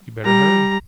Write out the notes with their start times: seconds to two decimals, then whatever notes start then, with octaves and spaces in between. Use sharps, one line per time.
0.24 G3 A#5